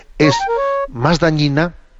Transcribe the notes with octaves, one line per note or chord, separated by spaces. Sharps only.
C#5
A#5
G5
A#4
C#5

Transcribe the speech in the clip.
es más dañina